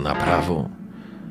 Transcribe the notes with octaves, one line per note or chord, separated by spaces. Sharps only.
F3 G#3
C#3 F3